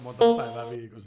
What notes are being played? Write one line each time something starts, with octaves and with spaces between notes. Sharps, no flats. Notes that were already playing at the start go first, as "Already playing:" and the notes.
A#3